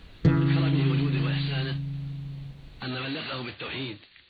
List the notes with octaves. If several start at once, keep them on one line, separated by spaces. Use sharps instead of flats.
C#3 E3